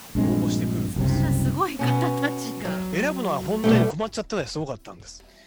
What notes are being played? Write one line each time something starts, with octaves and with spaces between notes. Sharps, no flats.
A#1 G2 G#3 C4
F#1 C2 C3
B2 C#4
F#3
B2 G3 A3